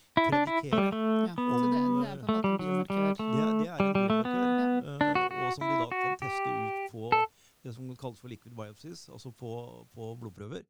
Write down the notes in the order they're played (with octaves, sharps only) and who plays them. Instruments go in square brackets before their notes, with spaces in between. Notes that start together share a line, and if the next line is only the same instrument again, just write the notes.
[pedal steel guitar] E4
D4
E4
A3
G3
A3
B3
A3
G3
F#3
G3
A3
G3
G3
A3
B3
D4
F#4
F#4
E4
F#4
G4
A4